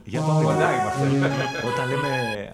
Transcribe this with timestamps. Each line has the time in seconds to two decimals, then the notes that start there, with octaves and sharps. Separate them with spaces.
0.14 D#3
0.49 F#4
0.93 C#3
1.30 G#5
1.67 B4
2.03 G#5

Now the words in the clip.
για πάμε Κοντά λίγο. είμαστε. Όταν λέμε